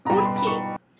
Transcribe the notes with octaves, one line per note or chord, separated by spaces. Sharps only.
B2 G3 A#5
B5
C6
B5
C#6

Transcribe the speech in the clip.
Por quê?